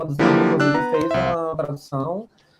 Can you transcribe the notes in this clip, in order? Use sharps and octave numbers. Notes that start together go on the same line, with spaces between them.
D3 F3 F#3 A#3 E4 G4
D4 E6 F#6
B3 A#5
C5
C2 E5